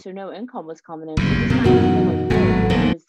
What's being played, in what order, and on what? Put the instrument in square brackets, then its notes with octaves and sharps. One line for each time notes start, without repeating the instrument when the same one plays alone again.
[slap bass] F#1 E2 G2
[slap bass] B2 C4 [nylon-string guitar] A#3
[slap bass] F#2 B2 E3 [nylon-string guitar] D#4 F#4 A#4
[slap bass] G#1 A2 [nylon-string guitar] F#3 A3 B3
[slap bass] D#2 B2 D#3 [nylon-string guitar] F3 G#3 A#3